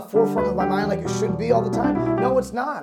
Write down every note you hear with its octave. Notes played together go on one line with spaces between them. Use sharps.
D3 G3
D2 B4
D3 G3 G4
E2
B2 G3
E2
B2 G3
C2 E4
D4
B2 G3 E4
E4
C2 G4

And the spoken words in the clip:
forefront of my mind like it should be all the time? No, it's not.